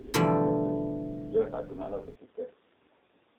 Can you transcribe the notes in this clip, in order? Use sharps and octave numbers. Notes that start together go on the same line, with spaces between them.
B2 D3 E3 F3 G3 A3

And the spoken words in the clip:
ini di masjid. Ya satu malam sukses.